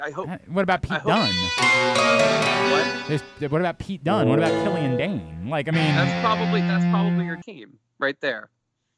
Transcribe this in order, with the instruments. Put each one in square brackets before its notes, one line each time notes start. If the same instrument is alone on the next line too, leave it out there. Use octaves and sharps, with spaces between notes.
[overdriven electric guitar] B4
[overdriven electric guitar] B2 [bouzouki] F#4 C5
[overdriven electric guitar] A#3 [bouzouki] C#5 D#5
[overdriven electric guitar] D#2 G3 [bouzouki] A3
[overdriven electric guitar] B2 [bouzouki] G3 C#4
[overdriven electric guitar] B3
[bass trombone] A2
[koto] E3 B3 F4
[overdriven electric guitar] F3 G5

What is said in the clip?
I hope. Eh, what about Pete hope- Dunne? What? There's what about Pete Dunne? What about Killian Dain? Like, I mean, That's probably that's probably your team right there.